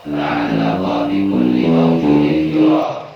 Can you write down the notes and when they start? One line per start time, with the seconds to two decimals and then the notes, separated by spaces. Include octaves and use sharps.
0.05 D2
0.29 A#1
0.47 A1
0.72 F#2
0.85 A#1
1.11 G2
1.33 B1
1.63 E2
2.02 D2
2.28 D#2
2.51 D#3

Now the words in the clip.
تعلقا بكل موجود يرى.